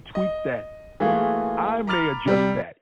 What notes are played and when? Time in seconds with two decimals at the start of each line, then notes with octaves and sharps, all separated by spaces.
0.15 D#5
1.00 E3 A3 A#3 F4 F#4 G#4
1.87 A#5 B5 D6 F6 A6 F7
2.26 C3 G3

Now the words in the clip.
tweak that. I may adjust that,